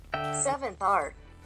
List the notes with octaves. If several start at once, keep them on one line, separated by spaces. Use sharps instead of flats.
D3 E5 G5